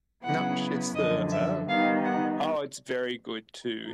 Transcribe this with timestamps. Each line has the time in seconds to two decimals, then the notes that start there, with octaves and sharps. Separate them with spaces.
0.23 C#3 F#3 B3 E4 F#5
0.95 F#2 D3 F3 D#5
1.32 E5
1.67 D#3 G3 B3 D#4 F5
2.04 F#5